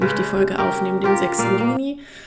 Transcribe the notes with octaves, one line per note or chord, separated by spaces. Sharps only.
C#3 G#3 B4
C#4 G4 A#4 G5
F4 G4 A#4
A#2 A#3 D5 F5
A#3